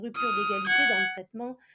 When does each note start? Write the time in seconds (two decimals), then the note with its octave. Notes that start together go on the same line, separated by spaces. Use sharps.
0.16 D#6 F6
0.67 F#5 G#6